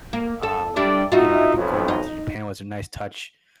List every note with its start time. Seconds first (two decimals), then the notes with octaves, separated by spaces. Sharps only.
0.13 A#3
0.43 A4
0.76 G3 D4 E4 D5
1.12 D#4 F4 F#4 D#5 E5
1.55 B1 F2
1.88 D#4